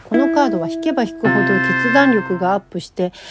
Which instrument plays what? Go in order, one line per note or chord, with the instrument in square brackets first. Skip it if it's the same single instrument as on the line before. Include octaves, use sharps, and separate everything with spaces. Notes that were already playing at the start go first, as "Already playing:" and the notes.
[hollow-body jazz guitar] E4
[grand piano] C3 F4 [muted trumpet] C5 [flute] A6